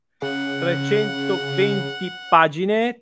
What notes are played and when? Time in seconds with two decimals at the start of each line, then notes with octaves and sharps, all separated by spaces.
0.22 C#3 F#5